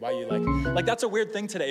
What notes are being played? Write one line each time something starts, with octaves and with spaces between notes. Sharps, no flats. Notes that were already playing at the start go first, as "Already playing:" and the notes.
C5
F3 A#3 G#4 E6
B1 D3 C#4 C6 C#7
C3 E4 B4 F#6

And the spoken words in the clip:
Why are you like like that's a weird thing today.